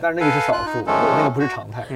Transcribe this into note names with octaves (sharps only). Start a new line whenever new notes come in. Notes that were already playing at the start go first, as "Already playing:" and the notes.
A4 B4 F5 G#5
F4 F#6
D#4
D#3 F3 G#3 A3 C#4 A4
F#4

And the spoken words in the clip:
但是那个是少数，我觉得那个不是常态。